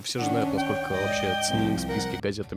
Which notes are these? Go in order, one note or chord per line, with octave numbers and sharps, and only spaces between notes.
D#3 C#4 D4 F#5
C#5 G5
G#2 D5 D#5
C2 F3
A#4 F#5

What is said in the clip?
все же знают, насколько вообще ценны списки газеты